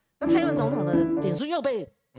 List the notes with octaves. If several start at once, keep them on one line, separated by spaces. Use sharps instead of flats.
D4
E3 E4
D3 D4
C#3 C#4
D3 D4
E3 E4
D3 D4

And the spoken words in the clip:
那蔡英文总统的脸书又被